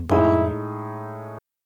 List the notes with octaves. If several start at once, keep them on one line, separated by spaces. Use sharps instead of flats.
A2 G#3 D#4 E4 G#4